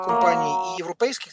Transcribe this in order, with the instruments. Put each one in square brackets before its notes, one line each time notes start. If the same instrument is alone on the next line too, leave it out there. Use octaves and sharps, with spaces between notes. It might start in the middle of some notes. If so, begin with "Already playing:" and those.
Already playing: [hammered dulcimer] F#3
A3 A#3
A#3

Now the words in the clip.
компаній і європейських,